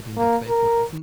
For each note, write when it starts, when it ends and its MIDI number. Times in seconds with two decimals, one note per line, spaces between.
0.17 0.36 58
0.48 0.83 70